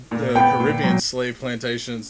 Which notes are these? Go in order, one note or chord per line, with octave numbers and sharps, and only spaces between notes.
A#2
B3 G5
A#2
F#3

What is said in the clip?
the Caribbean slave plantations.